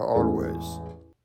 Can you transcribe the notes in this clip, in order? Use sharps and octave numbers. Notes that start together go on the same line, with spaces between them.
A1 E2 G#3 A4